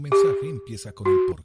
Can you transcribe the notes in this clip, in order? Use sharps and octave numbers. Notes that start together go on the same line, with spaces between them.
G4
F#4